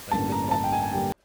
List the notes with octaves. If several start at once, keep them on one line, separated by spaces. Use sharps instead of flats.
A1 G2 D3 G3 A#3 A5
A#5
A5
G5
G#5
G#5
D3 G3 A#3 G5